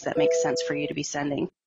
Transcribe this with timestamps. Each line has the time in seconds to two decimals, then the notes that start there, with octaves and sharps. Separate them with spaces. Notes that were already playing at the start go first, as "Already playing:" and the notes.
0.15 B4 E5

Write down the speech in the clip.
that makes sense for you to be sending.